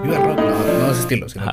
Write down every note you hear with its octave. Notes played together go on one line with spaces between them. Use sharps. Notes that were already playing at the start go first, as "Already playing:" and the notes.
Already playing: G3
A2
G4
A2 D#4
F3 D4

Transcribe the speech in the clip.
Viva el rock. No, no ese estilo, sino Ajá.